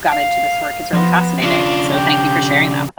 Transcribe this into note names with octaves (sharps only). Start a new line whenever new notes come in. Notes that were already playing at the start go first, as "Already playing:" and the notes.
F5
F3 B3 C6 A#6
C#3 D4 F4
G4